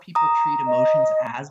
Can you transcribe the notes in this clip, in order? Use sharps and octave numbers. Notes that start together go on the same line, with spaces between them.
A#5 D#6
D#5